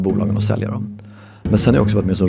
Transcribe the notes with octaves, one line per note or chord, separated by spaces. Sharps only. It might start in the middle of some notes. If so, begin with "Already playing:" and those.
G#2
F2
F#2
G#2